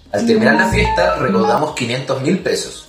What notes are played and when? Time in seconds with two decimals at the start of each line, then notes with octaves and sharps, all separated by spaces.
0.21 A#3
0.37 A3
0.54 A#5
0.72 A#1
0.85 A5
0.98 D#5
1.09 E6
1.29 G3
1.44 G#5